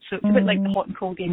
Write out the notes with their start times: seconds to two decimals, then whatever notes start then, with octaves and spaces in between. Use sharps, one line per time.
0.24 G#3
0.35 G3
0.46 F#3
0.57 G3